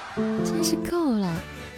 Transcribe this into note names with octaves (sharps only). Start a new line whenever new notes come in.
A3
F3
E4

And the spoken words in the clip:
真是够了！